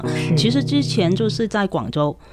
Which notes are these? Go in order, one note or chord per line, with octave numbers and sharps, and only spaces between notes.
B2 D#3